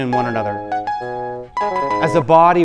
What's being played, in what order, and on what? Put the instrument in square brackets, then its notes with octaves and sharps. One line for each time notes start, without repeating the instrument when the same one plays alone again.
[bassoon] G#3 [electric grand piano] G#5
[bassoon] F#3
F#2
G#2
[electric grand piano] F#5
G#5
[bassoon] B2
[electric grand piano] B5
[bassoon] G#3 [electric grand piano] G#5
[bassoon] F#3
[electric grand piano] B5
[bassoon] C#3
[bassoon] G#2 [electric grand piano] B5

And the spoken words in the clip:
in one another. As a body,